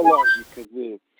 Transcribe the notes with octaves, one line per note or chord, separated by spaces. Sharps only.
G#5
D6
B5
G6